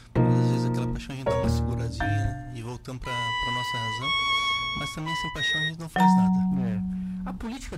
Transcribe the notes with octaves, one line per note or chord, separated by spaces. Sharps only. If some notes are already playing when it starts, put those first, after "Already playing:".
B2 F3 A#3 D#4
D#1 A#4 C#5
D#2 A#2 C#4
G#2 D#4 F5 G6 A6
D4
B5
C#6
B5
A#6
F#3 A#5